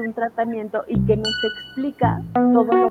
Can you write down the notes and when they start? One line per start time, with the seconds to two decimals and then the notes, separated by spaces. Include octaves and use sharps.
0.95 C2
1.25 F#6
2.03 A1
2.36 B3
2.72 F#4